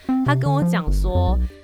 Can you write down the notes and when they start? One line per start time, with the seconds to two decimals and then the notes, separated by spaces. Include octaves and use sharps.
0.09 C4
0.26 C3
0.46 D3
0.62 F3
0.87 G1
1.15 F2
1.28 B1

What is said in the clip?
他跟我讲说，